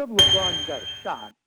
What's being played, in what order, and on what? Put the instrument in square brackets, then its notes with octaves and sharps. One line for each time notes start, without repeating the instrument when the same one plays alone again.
[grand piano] G7